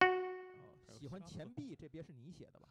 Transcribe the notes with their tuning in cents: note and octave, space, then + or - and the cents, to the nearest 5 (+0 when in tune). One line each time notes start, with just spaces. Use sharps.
F#4 -5